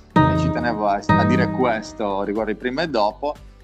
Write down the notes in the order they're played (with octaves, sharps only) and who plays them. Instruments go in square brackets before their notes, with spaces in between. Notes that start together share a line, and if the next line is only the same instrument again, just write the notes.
[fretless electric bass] F2 C#3 E3 [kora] D#4
[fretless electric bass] G2 E3 G3 [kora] D#4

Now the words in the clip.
e ci tenevo a, a dire questo riguardo il prima e dopo,